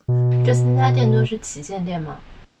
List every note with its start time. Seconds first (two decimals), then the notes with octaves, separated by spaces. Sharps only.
0.08 B2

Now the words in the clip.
这三家店都是旗舰店吗？